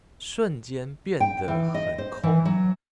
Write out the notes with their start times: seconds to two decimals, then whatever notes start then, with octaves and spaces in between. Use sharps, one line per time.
1.20 G5
1.48 E3
1.74 D#5
1.98 C5
2.23 E3
2.45 F#3